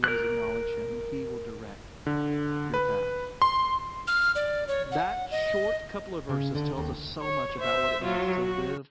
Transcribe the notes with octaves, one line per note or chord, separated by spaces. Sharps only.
A#4 F#6
D3
B4
C6
F6
D5
C#5
F#5
D#5
C#3
D3
D#2
C#5
C5 E5
F#3 F4
F#4